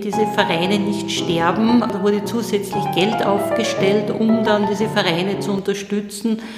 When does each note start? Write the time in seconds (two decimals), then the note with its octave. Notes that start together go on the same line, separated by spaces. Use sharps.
0.13 C3 F3 G#3 G#5
0.39 A#5
0.65 A2 E3 G3
1.17 C3 E3 G#3
1.69 A#2 F#3 A5
2.21 B2 F#3
2.72 D3 F#3 G#5
2.86 G5
2.98 F#5
3.12 F5
3.25 A2 F#3 F5
3.38 E5
3.51 D5
3.64 C#5
3.77 C#3 F3 G#3 D#5
4.29 B2 G3 E5
4.46 A#5
4.63 A5
4.81 D3 F#3
5.33 C#3 F#3